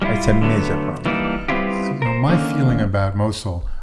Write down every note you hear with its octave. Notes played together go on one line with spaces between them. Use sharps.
G3 A#3 C#4 E4 F4
D3 F#3 A3 B3
E3 G3 A#3 B3 D4 D#4
G3 B3 C4 E4 F4 G4
A#4 C5
D3 D#3 A#3 C#4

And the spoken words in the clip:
It's a major problem. You know, my feeling about Mosul